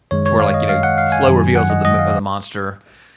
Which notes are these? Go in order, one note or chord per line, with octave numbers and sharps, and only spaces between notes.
F#2 D#3 G#3 C#5
C#5
F5
D#5
F5
F#5
F5
G#5
F#2 D#3 F#3
F#5
D#5
D#5
F5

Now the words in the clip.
to where like you know slow reveals of the of the monster.